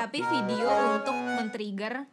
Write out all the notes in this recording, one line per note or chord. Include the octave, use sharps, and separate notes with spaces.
B2 A#4
B4
G#3 C#4 F5
D#5
C#5
B2 G#5
F#5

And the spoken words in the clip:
tapi, video untuk men-trigger